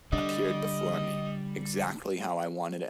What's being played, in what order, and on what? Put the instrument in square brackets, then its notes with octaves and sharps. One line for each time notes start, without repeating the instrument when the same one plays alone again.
[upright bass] D3 [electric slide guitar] G3 [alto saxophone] D#5